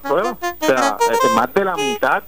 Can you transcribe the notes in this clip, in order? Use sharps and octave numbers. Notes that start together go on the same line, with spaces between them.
C#4
F4
F4
D#4
C4
C#4
A#4
A#4
C5
G#4